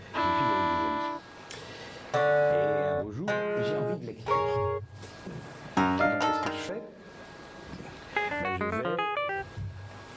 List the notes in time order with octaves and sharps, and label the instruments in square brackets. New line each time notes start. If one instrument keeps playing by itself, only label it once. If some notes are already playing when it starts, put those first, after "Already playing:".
[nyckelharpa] D4 E4
[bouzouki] D3 C#4
F3 G#3
G#4 A#4 B4 C#5
[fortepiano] F#2 [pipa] A#4
[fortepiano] D4 D#5 F5
[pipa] D#3 D#4 A4
D#3 G#3
[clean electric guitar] G#4
D4
F#4
G#3
A3
F3
G#4
D5
G4